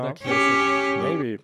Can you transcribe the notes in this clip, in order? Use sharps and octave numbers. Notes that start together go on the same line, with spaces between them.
C#4 G4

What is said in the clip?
oder Classic. Maybe.